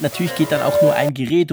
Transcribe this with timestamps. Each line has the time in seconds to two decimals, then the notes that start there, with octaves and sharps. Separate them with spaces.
0.13 F#4 E5
0.26 F#3 A#3 C4
0.39 A#2 C#3 E4
0.55 G3 A#3 F4
0.82 D3 B3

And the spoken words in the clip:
Natürlich geht dann auch nur ein Gerät.